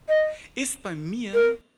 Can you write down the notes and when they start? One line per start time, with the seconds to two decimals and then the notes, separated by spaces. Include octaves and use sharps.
0.09 D#5
1.34 A#4